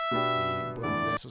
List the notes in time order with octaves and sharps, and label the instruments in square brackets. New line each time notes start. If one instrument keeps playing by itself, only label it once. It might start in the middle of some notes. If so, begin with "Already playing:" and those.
Already playing: [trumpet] E5
[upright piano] B2 B3 D4 G4
[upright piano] E2 D3 A3 E4 [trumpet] D5